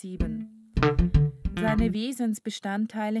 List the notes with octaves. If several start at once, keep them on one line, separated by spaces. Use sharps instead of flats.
A3
C3
D3
F3
D3
G3
F3
D3
F3